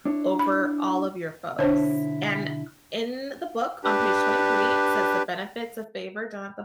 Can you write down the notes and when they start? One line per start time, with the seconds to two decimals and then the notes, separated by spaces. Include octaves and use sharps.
0.05 D4 E4 C#5
0.39 B5
1.59 B1 D3 D4 E4 C5 C#5
3.84 D4 G4 B4